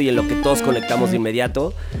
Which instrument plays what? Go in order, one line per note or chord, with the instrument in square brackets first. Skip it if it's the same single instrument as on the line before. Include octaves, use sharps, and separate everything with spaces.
[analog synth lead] D4
D4
G#5
A#3
A6
F5
F#3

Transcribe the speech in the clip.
y en lo que todos conectamos de inmediato,